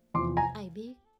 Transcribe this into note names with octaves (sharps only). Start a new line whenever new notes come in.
E2 C3 F3 C6 D6
G#5 A#5